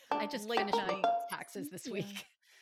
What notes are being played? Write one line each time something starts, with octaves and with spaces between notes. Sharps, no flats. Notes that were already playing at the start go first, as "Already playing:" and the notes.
D4
G4
A#4
D5
F5